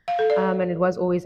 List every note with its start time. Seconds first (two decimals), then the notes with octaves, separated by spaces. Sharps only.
0.08 F5
0.19 A4
0.30 D5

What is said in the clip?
Um, and it was always